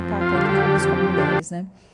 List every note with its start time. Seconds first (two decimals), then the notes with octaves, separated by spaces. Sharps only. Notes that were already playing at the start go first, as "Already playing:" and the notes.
Already playing: F2
0.21 F4
0.35 D3 G3
0.45 A4
0.49 G4
0.76 F2 G4
1.18 D3 F3 D4